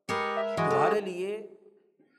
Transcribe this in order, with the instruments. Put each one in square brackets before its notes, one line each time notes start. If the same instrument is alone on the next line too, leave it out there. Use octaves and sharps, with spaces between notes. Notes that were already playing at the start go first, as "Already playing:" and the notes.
[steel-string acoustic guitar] G#3 A#4 B4 [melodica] G4 D#5 [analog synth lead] C#7
[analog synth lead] E5
[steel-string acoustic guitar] E3 [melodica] G#3 F#4 D#5
[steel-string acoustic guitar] G4 [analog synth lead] A4